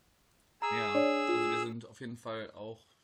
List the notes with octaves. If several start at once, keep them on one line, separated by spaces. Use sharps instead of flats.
G#4 A#5 E6
D4 C#5 D5
F4